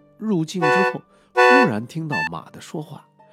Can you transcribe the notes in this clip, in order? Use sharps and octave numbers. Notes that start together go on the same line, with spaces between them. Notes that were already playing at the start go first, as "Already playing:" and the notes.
F#4 B4 A5
F#4 B4 A5
A5